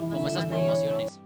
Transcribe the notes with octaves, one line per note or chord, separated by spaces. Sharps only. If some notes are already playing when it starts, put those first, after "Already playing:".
Already playing: E3 E4
D3 D4 E5
E3 E4
E3 E4 C#5